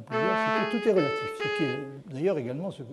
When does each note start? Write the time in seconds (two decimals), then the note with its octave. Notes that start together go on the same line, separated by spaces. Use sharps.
0.11 A3 A4
0.53 G#4
0.96 A4
1.39 G#4